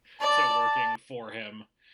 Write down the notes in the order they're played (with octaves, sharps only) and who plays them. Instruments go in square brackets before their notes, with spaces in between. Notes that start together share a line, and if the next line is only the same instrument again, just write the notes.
[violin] D5 [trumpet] A5